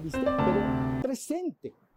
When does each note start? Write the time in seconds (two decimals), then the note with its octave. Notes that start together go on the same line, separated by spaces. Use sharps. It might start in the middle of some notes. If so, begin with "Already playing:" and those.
0.14 C4 C5
0.26 D5
0.39 D2 A5
0.52 A5
0.65 C3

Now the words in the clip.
viste, pero presente,